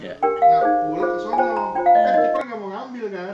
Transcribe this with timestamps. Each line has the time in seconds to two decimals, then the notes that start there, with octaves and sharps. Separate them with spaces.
0.23 D4 G4 A#4 G5
0.42 F5
0.61 D#4 G#4 C5
1.00 F4 G#4 C5
1.33 G#5
1.37 F4 C5 G5
1.57 A#5
1.75 D4 F4 C5 G5
1.86 F5
1.95 D#5
2.05 D5
2.14 D#4 A#4 D#5